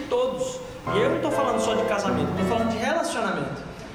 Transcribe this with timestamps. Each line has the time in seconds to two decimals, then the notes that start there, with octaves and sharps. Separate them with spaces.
0.87 E2 B2 C6 F6
1.31 A2 C5 E5
1.75 A#4 B4
2.07 F#2 B2 B3 F4
2.37 E4 D5 E5 A#6 C#7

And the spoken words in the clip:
todos. E eu não estou falando só de casamento, estou falando de relacionamento.